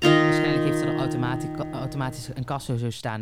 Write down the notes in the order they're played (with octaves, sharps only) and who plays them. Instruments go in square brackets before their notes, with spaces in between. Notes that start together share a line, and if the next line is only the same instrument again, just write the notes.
[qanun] D#3 D#4 F4 A#5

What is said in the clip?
Waarschijnlijk heeft ze er automatisch, automatisch een kasso zo staan...